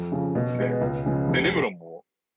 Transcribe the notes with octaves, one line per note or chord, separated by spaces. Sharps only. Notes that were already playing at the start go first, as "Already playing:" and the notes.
Already playing: F2
C#3 F3
B2
G#3 B3
C#2
C#3 F3 G#3
F1